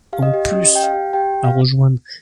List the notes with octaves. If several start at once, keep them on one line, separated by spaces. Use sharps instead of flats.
G4 F5
D#5
G4
C#4 D#5
G4 G5
F5
G4
G4 G5
G4
F5